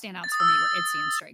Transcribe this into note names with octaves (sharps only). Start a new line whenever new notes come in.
A6
D#6
E6
A6